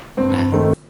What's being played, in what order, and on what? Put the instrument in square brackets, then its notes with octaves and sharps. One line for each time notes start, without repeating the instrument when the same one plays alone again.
[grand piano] G2 C4
D#3 A3 C4